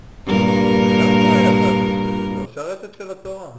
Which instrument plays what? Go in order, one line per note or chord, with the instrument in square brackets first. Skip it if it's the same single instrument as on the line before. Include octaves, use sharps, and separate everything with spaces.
[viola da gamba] G2 A#2 A#4